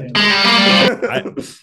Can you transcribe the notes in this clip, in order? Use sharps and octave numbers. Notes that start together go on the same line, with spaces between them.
G#3
G3
A#3
G3
F3